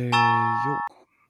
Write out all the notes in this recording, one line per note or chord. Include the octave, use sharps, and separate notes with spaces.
G#5 A#5 C#6 E6 A6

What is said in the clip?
øh, jo.